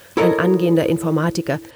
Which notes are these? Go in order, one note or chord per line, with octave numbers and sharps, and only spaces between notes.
E4 A4 A#4 C#5 D#5